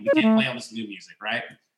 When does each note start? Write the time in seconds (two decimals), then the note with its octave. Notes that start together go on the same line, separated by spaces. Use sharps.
0.07 C#5
0.14 D#4
0.22 A3